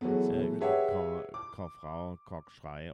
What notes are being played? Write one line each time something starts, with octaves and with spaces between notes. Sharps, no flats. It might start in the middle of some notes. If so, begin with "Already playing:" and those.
E3 F#3 G#3 A3 B3
G4 G#4 B4 C#5 E5 F#5
D6